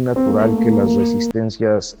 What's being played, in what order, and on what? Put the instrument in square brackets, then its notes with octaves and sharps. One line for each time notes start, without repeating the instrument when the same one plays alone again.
[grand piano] C4
A#3
A3
A#3
A#3
A#3